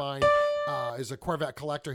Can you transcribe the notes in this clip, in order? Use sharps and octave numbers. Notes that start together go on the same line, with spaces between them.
D5